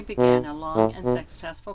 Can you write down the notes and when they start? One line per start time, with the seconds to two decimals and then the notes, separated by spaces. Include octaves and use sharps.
0.18 B2
0.75 A2
1.04 B2